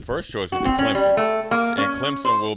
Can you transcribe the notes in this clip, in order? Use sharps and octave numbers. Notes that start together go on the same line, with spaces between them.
F#4
C4
C#4
G3
A3
A#3
C#4
C5